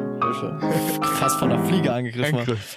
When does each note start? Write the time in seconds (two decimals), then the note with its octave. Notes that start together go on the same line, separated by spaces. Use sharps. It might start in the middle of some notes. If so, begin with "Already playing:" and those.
Already playing: B2 G#3 C#4
0.22 C#6 D#6
0.62 D#3 G#3 C4 D#4
1.02 D6 E6
1.22 D6 E6
1.42 G#2 E3 G3 B3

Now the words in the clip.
Hilfe, fast von der Fliege angegriffen.